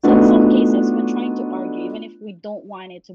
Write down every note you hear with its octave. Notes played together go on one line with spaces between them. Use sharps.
A3 B3 D4 D#4 F4 F#4